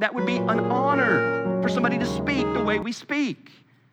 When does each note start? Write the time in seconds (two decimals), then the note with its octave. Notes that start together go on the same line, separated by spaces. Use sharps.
0.17 F#3 B4
0.36 A#2
0.54 A#2 G#4
0.72 C#4
0.91 A#2 A#4
1.09 A#2
1.27 C#4
1.45 F#3
1.63 G#3
1.82 C#3
2.00 D#2
2.19 G#3
2.37 D#4 G#4
2.55 G#3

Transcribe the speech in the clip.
That would be an honor for somebody to speak the way we speak.